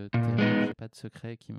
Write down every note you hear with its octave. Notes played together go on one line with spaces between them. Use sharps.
A#2
G#3 B3 D#4